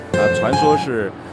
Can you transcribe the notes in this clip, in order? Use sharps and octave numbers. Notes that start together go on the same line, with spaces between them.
C5
G#5